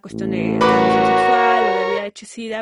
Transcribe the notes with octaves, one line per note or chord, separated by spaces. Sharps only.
A1
F#4 A#4 B4 C#5 B5 D6